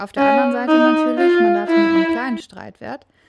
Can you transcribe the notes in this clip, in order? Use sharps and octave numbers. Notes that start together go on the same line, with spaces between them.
C#4
D#4
F4
E4